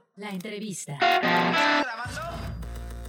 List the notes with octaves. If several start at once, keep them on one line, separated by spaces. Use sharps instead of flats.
F#4 F5
B2 F3
D4 E4